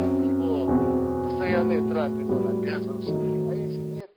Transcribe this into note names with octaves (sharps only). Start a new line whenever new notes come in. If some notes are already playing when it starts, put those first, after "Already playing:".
Already playing: F#2 F#3 C4 F#4
E2 B2 F#3 C4 F#4
A2 F#3 B3 F#4
A2 G3 B3 F#4
D#3 F#3 A3 D#4